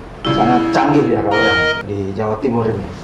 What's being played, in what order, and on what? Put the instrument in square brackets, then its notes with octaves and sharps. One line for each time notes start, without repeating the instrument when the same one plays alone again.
[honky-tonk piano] C#2 C#3 G3 [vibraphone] E4
[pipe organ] A#4 D#5 [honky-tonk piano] A#5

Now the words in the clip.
sangat canggih ya kalau Ya. di Jawa Timur ini.